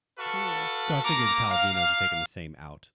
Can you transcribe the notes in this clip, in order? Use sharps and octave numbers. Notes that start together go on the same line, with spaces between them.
F#4 A4 B4 F5 A5 C#6
A#3 A#5 D6
F5